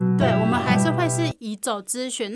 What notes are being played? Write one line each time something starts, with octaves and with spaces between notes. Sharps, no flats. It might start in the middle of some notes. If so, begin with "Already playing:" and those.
Already playing: B2 F#3
E4 G4
B2 G3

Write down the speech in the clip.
对，我们还是会是以走咨询。